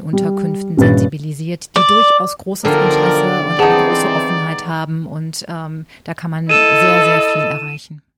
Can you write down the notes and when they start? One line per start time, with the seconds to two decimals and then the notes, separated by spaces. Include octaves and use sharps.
0.13 G3
0.77 A#1 G2 C#4 B4 A6
1.76 D5
2.65 B1 D3 F3 G3 F4 A#4 D5
3.59 E3 B3 C4 D#4 G#4 F#5 A5
6.49 E4 A4 D#5 D#7 E7